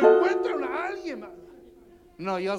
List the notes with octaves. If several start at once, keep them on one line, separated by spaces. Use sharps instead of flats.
F4 F#4 A4 D#5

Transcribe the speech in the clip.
encuentra a alguien. No, yo